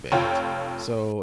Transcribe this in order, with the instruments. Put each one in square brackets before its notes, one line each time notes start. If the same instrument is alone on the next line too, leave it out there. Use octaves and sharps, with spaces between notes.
[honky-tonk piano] F1 F4 C#5 G5